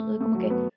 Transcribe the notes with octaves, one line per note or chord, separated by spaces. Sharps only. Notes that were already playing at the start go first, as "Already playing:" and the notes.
Already playing: A3
A3
F#3
B3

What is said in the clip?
Entonces como que